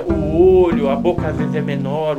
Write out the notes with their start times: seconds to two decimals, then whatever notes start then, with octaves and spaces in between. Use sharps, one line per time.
0.09 B1 E2 G3
0.71 F#1 F#3 A#3 B3
1.18 D#2 A2 C3 E3
1.39 C#3 F#3 B3